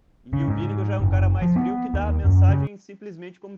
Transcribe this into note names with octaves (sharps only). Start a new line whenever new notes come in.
C#3
G#2
F#1
F3
B3
D#2
F#2
C#3